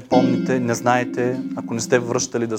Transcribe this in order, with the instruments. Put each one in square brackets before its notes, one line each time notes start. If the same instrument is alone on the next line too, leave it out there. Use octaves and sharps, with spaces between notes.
[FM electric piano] F3 G3 C4 C#4 E4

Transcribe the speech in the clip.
помните, не знаете, ако не сте връщали да